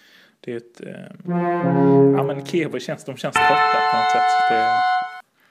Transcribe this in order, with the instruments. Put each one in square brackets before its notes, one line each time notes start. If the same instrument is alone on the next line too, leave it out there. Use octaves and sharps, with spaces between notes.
[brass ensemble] F3
C#3
[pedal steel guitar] A4 [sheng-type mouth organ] F#5 C6